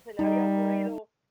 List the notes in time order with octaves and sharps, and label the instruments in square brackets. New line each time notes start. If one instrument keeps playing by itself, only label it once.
[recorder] G3 [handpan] D#4